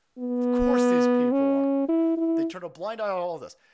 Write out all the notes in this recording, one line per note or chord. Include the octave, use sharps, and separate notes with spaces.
B3
C#4
E4
E4